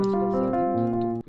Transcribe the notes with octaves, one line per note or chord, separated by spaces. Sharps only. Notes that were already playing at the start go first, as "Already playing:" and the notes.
Already playing: G3
F4
C4
F4
A#2
F4